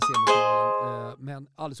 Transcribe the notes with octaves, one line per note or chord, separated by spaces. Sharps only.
D#6
C#6
G#4 C5 D#5 C6